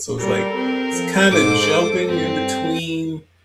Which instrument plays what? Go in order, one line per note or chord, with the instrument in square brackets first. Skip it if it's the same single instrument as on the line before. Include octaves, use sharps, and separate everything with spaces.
[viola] G3 A4 [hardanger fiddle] A#4
[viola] C4
[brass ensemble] F2 [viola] A4
[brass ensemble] G#2 [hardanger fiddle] C5 D6
[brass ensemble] G2 [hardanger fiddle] C4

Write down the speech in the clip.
So it's like it's kind of jumping in between